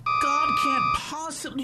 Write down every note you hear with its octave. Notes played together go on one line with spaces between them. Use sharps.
D6 D#6